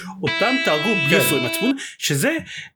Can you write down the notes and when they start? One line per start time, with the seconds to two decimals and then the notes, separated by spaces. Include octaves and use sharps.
0.27 E4